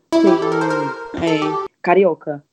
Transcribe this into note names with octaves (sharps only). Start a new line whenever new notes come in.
E4
G4
A4
A#4
C5
A#4
A4
G4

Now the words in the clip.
tem é, carioca.